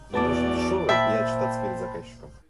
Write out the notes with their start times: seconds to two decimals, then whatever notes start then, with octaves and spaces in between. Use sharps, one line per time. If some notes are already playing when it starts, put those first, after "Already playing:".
0.14 E2 B3 F#4 D5 A5 D6
0.89 A#2 C5 E5 G5 A5 B5